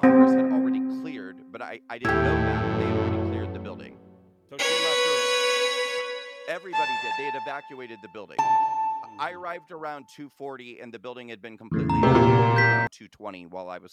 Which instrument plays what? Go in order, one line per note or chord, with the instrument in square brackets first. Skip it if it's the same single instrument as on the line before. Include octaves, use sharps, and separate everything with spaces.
[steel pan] C4
[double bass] D#2 [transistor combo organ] A2 [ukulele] E4 G4
[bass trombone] A1 [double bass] F#2 F#3
[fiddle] B4 C#5
[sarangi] A5
[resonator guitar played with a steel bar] A5
[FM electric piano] E2 A2 C#3
[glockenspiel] A#5
[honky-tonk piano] C3 [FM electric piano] G#3 B3
[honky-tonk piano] A#2 [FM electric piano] G4
[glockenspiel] G6 B6